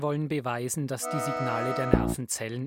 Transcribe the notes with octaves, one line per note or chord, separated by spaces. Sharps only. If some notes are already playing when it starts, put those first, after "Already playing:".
B3 D#4 E5
A#1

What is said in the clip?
wollen beweisen, dass die Signale der Nervenzellen